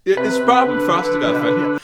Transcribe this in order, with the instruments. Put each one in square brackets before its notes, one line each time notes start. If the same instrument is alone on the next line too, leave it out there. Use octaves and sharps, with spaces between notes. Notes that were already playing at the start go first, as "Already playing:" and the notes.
[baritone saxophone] C3 [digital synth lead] B4
[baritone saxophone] C3
D3
D3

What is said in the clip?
jeg- Spørg dem først i hvert Ja, fald. ja.